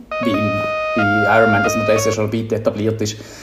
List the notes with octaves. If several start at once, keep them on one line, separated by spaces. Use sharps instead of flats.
D#5
C#5
D#5
F5
D#5
C#5